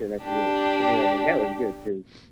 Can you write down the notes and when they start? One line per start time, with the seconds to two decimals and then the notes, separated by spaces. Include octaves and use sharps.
0.23 D4 G4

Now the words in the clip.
it, I think for me, I was like, that was good too.